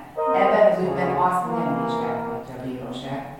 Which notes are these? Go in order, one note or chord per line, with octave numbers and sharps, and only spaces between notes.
A#4 C5 D#5
D2 C#3
E3 A#3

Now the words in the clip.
ebben az ügyben azt nem vizsgálhatja a bíróság.